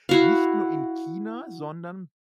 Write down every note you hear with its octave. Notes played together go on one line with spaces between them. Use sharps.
E4 F#4 F5